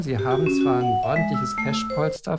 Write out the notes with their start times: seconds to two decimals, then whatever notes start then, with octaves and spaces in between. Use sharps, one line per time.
0.19 G4
0.31 F#4
0.46 C#4
0.61 F#4
0.81 F#5
1.03 E5
1.16 G#3
1.34 E6
1.58 A3
1.72 E6
1.90 C5